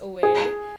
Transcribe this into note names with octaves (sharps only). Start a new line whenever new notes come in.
G#4